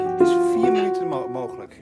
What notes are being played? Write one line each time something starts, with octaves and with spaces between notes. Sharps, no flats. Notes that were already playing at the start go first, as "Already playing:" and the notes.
Already playing: F#4
F4
F#4